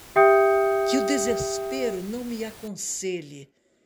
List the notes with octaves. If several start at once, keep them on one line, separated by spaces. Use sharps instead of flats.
G4 E5 G5 D#6 G6 C#7